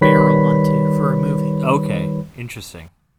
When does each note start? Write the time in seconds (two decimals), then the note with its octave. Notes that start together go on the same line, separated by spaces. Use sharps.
0.01 D#3 G3 B4 C#5 B5 B6